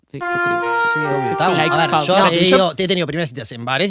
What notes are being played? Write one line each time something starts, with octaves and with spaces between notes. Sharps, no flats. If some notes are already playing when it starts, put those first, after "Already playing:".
F4
A#4
G4
F4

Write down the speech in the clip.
Sí, suscribo. Sí, obvio. Está- like a ver, yo, No, he, yo- ido- he tenido primeras citas en bares